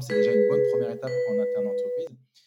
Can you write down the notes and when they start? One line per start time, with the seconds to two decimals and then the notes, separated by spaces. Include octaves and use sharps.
0.10 G#4 B4
1.07 B4